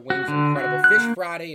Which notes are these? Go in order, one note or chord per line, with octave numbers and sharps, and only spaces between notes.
F#4
D3
F#4
F#6
A#3